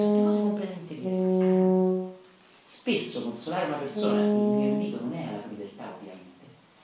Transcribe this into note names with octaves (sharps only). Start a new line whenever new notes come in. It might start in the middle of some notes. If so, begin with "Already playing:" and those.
Already playing: G#3
F#3
G#3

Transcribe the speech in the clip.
Sono due cose completamente diverse. Spesso consolare una persona, il mio invito non è alla crudeltà ovviamente,